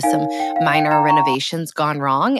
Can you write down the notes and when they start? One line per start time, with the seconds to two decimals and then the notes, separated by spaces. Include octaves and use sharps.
0.03 D#4 A#4 C#5 F5 G#5
0.40 G5
0.56 F5
0.75 G5
0.91 G5 A#5
1.09 A#5 C#6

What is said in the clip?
some minor renovations gone wrong.